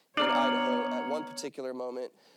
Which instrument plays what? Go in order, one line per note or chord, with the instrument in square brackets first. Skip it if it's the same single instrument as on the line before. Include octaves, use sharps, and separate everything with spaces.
[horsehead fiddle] B3 C#5 [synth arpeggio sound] D4 [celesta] A#5 F6 F#7